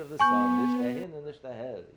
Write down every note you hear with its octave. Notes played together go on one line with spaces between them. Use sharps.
B3 G#5 C#6 G6